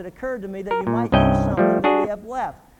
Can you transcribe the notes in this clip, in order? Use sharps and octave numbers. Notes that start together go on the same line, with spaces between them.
A#4
A#2
C2 G2 C#4 D#5 E5 G5
F3 G3 A3
D4 F#4 G#4